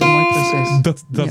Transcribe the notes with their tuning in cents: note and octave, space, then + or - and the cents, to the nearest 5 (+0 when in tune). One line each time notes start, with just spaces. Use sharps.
F4 -15